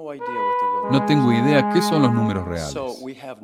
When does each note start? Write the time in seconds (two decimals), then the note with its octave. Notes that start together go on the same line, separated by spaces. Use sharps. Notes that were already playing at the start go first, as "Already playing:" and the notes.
0.21 B4
0.84 G#3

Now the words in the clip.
No tengo idea qué son los números reales.